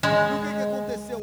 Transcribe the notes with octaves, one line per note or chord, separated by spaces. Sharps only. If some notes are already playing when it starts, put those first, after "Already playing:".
G#3